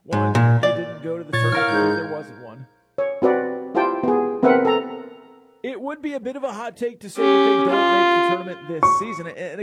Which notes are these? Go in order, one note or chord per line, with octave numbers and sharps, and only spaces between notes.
G#2
A#2
D5
A#2 C#5 A6
E4 A#4 F5 F6
G#2 G6
C#5
C4 F#4 B4 D5
E4 F4 G4 C5 G5 A5
B3 G#4
B3 C4 A#4 B4 E5 F#5
A4 A#5
C#4 G4
F4
C#6